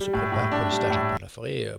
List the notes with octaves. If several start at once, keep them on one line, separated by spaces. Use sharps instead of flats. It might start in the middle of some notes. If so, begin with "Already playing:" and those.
Already playing: G3
A2
A2
D4
G3
A2